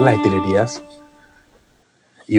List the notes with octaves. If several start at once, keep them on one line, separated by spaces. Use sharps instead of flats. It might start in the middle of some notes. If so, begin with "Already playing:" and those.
Already playing: D4